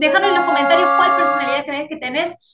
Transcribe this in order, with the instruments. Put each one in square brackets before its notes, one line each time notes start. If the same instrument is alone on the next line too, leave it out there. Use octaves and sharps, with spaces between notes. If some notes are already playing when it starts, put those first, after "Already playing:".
[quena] C#5
[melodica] C#4 C#5 F5 [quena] G#5
[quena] D6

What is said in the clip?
Déjanos en los comentarios cuál personalidad crees que tenés